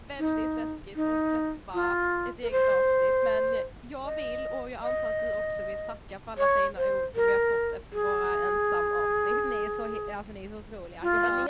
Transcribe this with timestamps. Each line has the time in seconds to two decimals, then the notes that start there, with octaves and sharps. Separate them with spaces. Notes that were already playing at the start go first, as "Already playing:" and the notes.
0.19 D#4
0.96 D#4
1.74 F4
2.43 A#4
2.51 C5
4.05 D#5
4.83 D#5
6.38 C#5
6.77 C5
7.16 A#4
7.93 G#4
11.02 F4